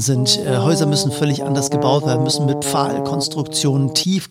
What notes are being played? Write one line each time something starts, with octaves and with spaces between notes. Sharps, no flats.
G#3
G3
D3
C#3
D3
D#3
D3
C#3
D#3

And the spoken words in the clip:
sind. Äh, Häuser müssen völlig anders gebaut werden, müssen mit Pfahlkonstruktionen tief